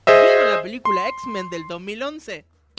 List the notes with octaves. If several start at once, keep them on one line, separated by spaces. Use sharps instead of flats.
G#4 C5 D#5 E5
C6